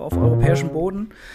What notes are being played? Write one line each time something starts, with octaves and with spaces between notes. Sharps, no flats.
F2
A#2
A#2
C#3